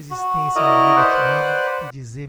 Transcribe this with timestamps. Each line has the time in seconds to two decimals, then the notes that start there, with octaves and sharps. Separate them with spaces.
0.11 F#4
0.56 E4 F#4 A#4 D5 D#5
0.96 B4 C5 D5 F#5